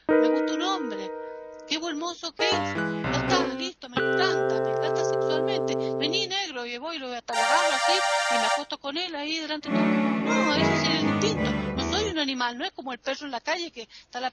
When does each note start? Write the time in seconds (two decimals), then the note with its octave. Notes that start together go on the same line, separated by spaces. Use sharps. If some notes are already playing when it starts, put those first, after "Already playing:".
0.09 D#4 A#4 B4
2.39 G#4 A#4 D#5 G#5 B6
2.52 G2 F5
2.75 E3 G#3 F#6
3.04 B1 C3
3.28 C4 C#4 F#4 A4 B4
3.43 C4
3.97 C3 C4 G4 A4 F#6
7.33 D5 F5 G5 A#5
9.65 E3 F#3 A3 C#4 D4
10.22 D#3 A3 C5
10.54 F#2 D#3 G#3 B3 E4 G#4
10.99 G#2 D#3 G#3 B3 C#4 D4
11.33 D2 G3 B4
11.76 E2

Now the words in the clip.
me gusta un hombre. Qué buen mozo que es. Ya está, listo, me encanta, me encanta sexualmente. Vení negro y voy, lo, hasta lo agarro así y me acuesto con él ahí delante de todo el... No, eso sería el instinto. No soy un animal, no es como el perro en la calle que está la